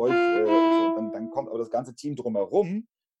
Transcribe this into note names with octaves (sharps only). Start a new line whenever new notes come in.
F4
E4